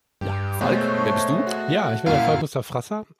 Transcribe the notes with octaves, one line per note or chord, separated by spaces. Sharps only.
G2 G4
B2 G#3 A3 C5 C#5
F#4
F#2 A#2 E4 F#4 F5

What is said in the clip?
ja, Falk, wer bist du? Ja, ich bin der Falk Gustav Frasser.